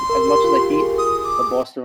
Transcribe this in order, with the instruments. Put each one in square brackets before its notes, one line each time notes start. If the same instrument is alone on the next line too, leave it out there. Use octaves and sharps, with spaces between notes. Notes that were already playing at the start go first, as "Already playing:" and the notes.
Already playing: [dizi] C6
[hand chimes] A#4
G4
F4
G4
A#4
G#4
[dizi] D#6
D6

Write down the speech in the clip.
as much as I hate the Boston